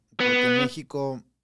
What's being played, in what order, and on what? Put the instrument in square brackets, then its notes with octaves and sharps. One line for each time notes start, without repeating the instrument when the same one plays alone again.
[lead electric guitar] B3